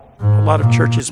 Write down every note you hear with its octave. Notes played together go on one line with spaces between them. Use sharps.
G#2
A#2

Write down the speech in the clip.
A lot of churches